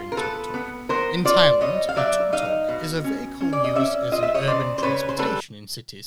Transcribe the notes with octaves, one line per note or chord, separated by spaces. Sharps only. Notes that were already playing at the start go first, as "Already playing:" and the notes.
Already playing: F4
A#4
B3 A4 B4
B3
B3 A#4 C5
F4 C5 D5
B2 C#5 D#5
F5
F#3 D5 E5
D#4 D#5 F5
B2
C#4
C#4
D5
D#5
C#4 D5 E5
F4 D#5
E5
C#5 D#5
C#3 C5 D5
C5
C#3 B4 C#5
C5
G3 A4 B4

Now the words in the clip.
in Tuk Tuk. In Thailand, a tuk tuk is a vehicle used as an urban transportation in cities